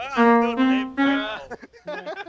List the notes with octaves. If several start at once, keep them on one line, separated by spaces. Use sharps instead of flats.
A#3
C4
C#4